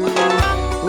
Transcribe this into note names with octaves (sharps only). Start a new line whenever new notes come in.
C3 F3 A3 G#4
A4
G4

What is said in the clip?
Tú